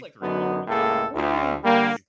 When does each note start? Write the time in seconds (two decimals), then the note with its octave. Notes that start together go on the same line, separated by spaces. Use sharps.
0.21 F#2 D3 F#3 B3 D#4
0.68 C#2 A2 G#3 A#3 A4
1.14 D2
1.64 D3 G3 A#3